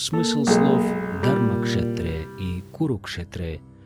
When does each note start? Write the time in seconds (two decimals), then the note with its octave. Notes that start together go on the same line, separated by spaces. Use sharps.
0.13 A#3 A4
0.47 B1 G#3
1.23 A#2 G3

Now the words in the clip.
смысл слов Дармакшетре и Курукшетре,